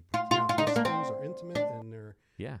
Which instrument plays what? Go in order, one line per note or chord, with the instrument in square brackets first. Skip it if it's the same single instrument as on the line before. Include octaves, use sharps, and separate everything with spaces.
[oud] F4
F4
F4
D#4
D4
A#3
C4
D4